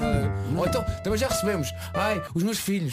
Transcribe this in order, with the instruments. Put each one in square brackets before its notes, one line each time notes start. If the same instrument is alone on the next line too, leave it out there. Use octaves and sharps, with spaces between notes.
[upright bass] G2 [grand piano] F5
[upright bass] A2
G2
[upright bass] E2 [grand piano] E5
[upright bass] F2
F2
[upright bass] F2 [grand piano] E5
[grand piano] D5